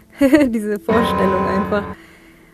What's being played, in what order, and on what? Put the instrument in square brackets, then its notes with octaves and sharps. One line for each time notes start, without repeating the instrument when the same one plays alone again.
[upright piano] D#1 F#2 A#6 [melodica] C4 B4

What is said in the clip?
diese Vorstellung einfach